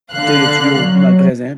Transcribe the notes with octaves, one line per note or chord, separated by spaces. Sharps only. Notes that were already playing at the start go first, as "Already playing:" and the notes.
D3 F5 F#6
F#3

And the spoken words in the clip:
tu là, tu vis dans le présent.